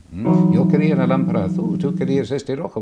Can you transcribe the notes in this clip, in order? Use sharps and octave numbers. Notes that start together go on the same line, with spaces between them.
E3 F#3 D#4 E4